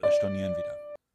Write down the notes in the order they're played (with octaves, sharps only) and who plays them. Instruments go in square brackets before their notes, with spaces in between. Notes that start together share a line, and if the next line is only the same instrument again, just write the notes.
[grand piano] D5